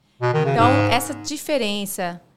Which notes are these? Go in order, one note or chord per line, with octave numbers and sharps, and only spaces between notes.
B2
D#3
C#3
G#2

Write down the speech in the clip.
Hum. Então, essa diferença,